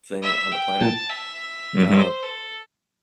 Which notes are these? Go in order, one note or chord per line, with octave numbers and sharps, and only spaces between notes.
E5
G5
A5
E5
C5
A4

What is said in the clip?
thing on the planet. Mhm. Um,